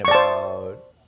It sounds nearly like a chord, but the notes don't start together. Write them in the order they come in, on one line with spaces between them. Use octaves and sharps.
C#6 D5 A5 C5